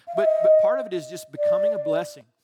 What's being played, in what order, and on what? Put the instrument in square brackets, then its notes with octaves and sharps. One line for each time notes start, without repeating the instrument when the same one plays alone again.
[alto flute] F5
E5
D#5
D5